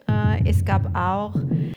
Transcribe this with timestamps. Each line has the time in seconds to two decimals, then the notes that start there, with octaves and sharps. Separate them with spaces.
0.09 G#2
0.24 F#2
0.41 F2
0.72 F#2
1.35 C#3
1.51 D3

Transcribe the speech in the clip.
Äh, es gab auch